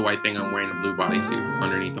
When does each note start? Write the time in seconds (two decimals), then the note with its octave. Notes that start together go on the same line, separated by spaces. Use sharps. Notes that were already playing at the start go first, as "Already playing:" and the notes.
Already playing: F4
0.38 G3 F4
0.99 F3 G4
1.08 G2
1.14 G#2
1.28 A#2 A#4
1.38 C3
1.48 C#3
1.58 C#3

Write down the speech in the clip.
white thing I'm wearing a blue bodysuit underneath the